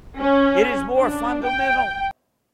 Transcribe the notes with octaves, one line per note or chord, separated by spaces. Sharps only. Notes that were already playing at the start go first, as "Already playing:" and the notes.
C#4
D4
G5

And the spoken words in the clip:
It is more fundamental.